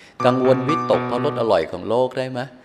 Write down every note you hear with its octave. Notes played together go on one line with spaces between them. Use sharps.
B2 D6
B2
B2 D6
B2
B2